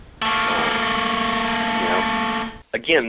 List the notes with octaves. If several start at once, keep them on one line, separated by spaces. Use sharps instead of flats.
A3 A#3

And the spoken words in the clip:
Um, you know, again,